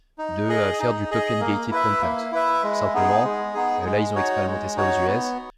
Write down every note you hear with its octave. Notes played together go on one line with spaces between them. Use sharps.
D#4
G#4 D#5
D#4
G#4 D#5
A#3
E4 B4 E5
A#3
E4 B4 E5
G#3
B3 D#4 G#4
G#3
B3 D#4 G#4
G#3
D#4 F#4 C#5
G#3
D#4 F#4 C#5
B3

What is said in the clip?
de euh, faire du token gated content. Tout simplement, là ils ont expérimenté ça aux US.